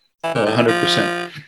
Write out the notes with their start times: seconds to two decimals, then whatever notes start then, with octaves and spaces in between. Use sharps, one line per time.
0.24 E3
0.35 A#2
0.46 A2
0.57 E3
0.68 F3